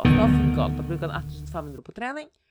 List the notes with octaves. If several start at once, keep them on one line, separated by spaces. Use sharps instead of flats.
D1 D3 D#3 B3